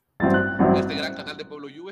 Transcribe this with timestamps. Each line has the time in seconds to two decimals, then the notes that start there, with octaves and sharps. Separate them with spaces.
0.20 A1 G2 F#3 C4 E4 A6
0.34 F#6
0.59 A1 G2 F#3 C4 E4